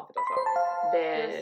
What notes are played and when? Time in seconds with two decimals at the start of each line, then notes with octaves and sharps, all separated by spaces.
0.17 B5
0.27 C6
0.37 C5
0.46 A5
0.56 F5